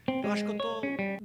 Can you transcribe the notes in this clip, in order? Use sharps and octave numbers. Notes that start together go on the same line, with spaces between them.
C4
G#3
C#5
C#4
G3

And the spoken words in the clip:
eu acho que eu tô